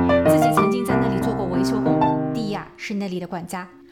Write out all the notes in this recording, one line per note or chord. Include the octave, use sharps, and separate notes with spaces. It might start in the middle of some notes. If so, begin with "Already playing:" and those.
Already playing: F2
D5
D#3 D#5
F5
G3 D6
C2
C2
C3
D#3
A5